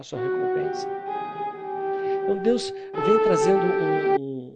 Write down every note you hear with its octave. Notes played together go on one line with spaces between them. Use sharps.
F#4
G4
G#4
G4
A4
G4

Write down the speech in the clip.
a sua recompensa. Então Deus vem trazendo um,